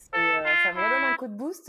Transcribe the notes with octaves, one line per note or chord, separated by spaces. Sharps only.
A4
F4
E4